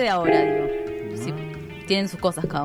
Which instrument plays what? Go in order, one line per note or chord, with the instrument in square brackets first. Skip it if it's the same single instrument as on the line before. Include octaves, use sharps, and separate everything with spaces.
[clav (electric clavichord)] E4 F4 G4 G#4